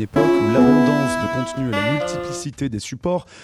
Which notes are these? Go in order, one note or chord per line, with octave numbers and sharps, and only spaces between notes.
C#4 E4 F4
B3 G#4
D4
F3